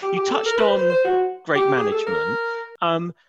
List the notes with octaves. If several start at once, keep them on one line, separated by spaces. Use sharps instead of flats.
G4
G4
A4
A#4
B4
C5
C5
C5
F#4
G4
G#4
A4
A#4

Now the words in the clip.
You touched on great management. Um,